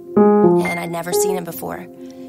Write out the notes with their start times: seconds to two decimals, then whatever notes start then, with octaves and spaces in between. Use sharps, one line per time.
0.17 G#3
0.43 F3
0.65 C7
1.12 G#4